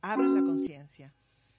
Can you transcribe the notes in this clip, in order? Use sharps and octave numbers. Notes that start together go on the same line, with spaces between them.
C#4 F#4 B4